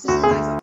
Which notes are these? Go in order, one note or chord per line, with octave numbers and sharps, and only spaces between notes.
D2 F#4
G#4
D2